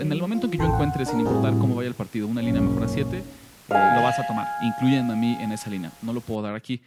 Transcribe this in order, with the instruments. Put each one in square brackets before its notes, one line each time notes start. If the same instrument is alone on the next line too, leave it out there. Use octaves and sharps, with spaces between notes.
[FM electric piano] F#3
F4
A1 E2 C#3 A4 G5 C6
F#5
D4 A#4
A2 G3 C4 E4 F#4 G#4
[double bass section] F#1 B1 G#2 A#3 C#4
[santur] F5 G#5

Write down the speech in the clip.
En el momento en que yo encuentre, sin importar cómo vaya el partido, una línea mejor a siete, eh, Lo vas a tomar. incluyen a mí en esa línea. No lo puedo dar aquí.